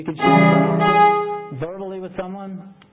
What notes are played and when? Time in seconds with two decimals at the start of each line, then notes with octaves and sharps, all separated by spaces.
0.20 C#3 E3 G3 G#4
0.80 G#4